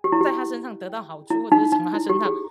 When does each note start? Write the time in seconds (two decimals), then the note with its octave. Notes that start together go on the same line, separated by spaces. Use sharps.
0.04 G4
0.12 E4
0.21 G4
1.30 E4
1.52 D#4
1.72 D#4
1.94 E4
2.09 G4
2.26 G#4